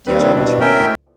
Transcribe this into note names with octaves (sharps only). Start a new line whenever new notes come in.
D#2 G3 C4 B4
D4 E4
B2
C#4 A#4 E5 G5 G#5 D7
A2 B6